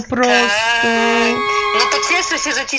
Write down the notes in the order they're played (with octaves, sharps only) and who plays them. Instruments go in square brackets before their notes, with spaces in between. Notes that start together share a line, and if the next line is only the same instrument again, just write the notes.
[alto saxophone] G#4 [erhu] C#6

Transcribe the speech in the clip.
prostu. Tak. No to cieszę się, że ci